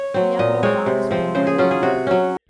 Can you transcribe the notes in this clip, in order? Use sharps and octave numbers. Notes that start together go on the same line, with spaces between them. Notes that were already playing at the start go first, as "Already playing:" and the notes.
Already playing: C#5
F#3 C4
A#2 D#5
G#3 C4 C#5
C3
F3 C4
C#3 C5
G#4
F#3 C#4 F4
G#4
C3 F#4
F#3 C#4